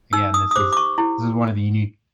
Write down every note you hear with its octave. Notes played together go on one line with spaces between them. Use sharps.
D#4 E6
D#6
D#6
G4 C5 D6
D6
C#6
E4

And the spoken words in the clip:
Again, this is this is one of the unique